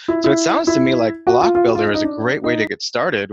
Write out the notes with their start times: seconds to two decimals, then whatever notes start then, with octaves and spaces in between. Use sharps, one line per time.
0.08 E4
0.24 E4
0.67 E4
1.27 F#4
1.41 F4
1.55 F4
1.66 F#4
1.75 F4
1.84 D#4
1.95 D#4
2.04 D4
2.44 D#4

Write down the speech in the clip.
So it sounds to me like Block Builder is a great way to get started